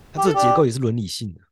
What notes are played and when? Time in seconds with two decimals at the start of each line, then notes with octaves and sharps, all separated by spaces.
0.17 G4
0.26 A4
0.34 D4 G4